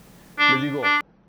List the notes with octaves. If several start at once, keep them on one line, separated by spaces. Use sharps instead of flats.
D4
D4